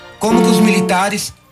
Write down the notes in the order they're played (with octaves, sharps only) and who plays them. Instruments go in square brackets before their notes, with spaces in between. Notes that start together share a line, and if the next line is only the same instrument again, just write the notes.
[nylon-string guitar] F#3 A3 F4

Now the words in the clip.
como que os militares